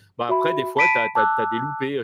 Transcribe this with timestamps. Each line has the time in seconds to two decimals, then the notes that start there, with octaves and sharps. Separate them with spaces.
0.29 F#4 E5 B5
0.77 A5 B5 B6 D7 D#7
1.15 A5 D6 E6 F#6